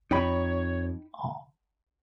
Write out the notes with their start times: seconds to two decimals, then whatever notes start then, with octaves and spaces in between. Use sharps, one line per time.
0.11 F2 D#4 C#5 G5 B5